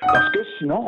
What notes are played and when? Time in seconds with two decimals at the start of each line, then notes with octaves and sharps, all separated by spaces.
0.02 F#5
0.08 D#6
0.15 G6